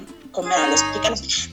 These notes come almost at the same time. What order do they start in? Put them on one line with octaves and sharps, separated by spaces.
G#4 C#5 D#4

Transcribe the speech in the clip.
comer a los mexicanos.